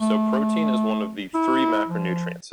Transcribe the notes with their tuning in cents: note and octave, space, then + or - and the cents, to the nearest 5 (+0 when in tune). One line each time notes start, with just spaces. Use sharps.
A3 -25
E4 -25
F3 -20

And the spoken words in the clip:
So, protein is one of the three macronutrients.